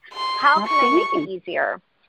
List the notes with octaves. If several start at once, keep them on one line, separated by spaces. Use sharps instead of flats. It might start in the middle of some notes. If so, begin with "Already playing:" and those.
C6
C#6